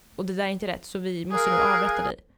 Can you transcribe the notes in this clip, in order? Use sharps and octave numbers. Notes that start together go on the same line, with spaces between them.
G#4 A#4 F5 F#6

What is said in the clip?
Och det där är inte rätt så vi måste nu avrätta dig.